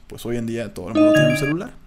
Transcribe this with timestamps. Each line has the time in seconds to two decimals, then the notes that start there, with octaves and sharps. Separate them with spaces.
0.95 D#4 D#5
1.14 D3 G#6 F7
1.30 D7